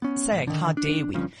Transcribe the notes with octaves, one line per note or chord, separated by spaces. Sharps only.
B3 C#4
A1
D3 D#3
D4
G1 G2 F3 C#4